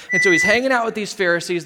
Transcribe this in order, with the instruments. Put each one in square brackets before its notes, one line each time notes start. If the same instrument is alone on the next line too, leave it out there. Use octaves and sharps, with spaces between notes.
[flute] B6